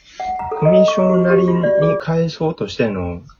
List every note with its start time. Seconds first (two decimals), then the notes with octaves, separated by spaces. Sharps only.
0.20 F#5
0.39 A#5
0.51 A4
0.65 D#5
0.88 C#6
1.10 F#4
1.30 G4
1.48 F4
1.63 D5
1.82 G#4